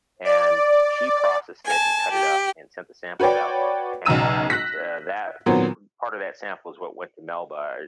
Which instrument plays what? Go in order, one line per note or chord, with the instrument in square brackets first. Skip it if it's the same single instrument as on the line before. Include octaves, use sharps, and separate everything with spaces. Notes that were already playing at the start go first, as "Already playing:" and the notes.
[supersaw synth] D5
[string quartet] G#5 A5
G4
[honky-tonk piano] F#4 B4 C#5 D5 G5
B1 C#3 F#3 A#5 E6 D#7
F#6 A#6 B6
A#2 D#3 F#3 B3 C4